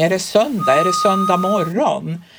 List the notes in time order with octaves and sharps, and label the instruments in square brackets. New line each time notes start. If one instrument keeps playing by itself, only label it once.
[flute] D#6